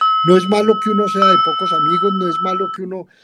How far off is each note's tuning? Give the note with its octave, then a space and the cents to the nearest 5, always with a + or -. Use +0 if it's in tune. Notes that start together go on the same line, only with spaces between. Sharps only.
E6 -35
E6 -5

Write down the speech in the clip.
No es malo que uno sea de pocos amigos, no es malo que uno